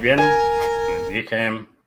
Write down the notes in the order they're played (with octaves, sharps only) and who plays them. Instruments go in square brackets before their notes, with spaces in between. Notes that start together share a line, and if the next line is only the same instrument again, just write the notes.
[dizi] A#4 [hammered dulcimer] G#5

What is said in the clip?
bien. Les dije,